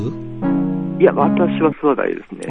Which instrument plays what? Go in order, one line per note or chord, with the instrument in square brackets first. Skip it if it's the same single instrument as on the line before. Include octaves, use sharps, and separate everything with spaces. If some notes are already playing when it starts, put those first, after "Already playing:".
Already playing: [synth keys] B2 G#3 E4
D#3 F#3 C#4 E4
C#3 G#3 C#4